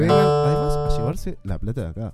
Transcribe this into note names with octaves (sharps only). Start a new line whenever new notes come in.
D3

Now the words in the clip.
vengan, además, a llevarse la plata de